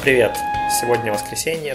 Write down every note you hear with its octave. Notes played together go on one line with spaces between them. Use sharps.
G#5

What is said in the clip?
привет! Сегодня воскресенье,